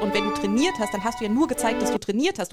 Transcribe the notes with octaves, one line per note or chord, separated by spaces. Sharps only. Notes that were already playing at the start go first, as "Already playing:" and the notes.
Already playing: D4 A4
A5 D6
F#5 B5
B3 D4 A4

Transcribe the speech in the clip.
Und wenn du trainiert hast, dann hast du ja nur gezeigt, dass du trainiert hast.